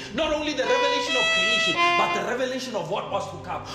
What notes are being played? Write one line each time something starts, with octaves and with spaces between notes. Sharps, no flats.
B4
E5
F4